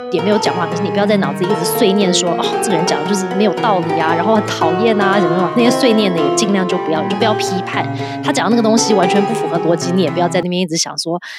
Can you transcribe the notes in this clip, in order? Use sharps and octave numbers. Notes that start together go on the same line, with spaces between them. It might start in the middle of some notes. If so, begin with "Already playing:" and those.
Already playing: B3
A#2 A#4
A4
D#3 G#4
G3
D#3
D#3
A#4
A#3 A4
A#3
F3
A#3
G#4
F#3 G4
A4
F#3
A#4
F#3
B3
E3 A#4
A2
G4
G#4
E3 A4
A2
D#3 F#4
D#3
F#4
D#3 F4
D#3
F4
C4 E4
A3
E3 F4
A3
G3
A#2
G#4
A#2 G4
A#2
C#3
C#3
C#3
C#3
B3 A4
G#4
D#3 G4
G#4
D#3
F#3
C3
E3